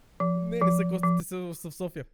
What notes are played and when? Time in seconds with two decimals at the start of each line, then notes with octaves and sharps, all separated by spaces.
0.20 F3
0.62 F3
1.03 F3